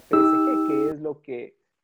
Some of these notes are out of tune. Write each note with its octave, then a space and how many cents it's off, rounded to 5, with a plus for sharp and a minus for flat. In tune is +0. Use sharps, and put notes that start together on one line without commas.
D#4 +30 G4 +20 E6 +0